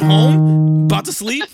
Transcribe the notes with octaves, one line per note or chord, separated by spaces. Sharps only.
D#3